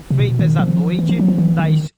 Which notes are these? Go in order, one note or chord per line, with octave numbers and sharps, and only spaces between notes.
C3
B2
D#3
F3
E3
F3
F#3
F3
E3
D#3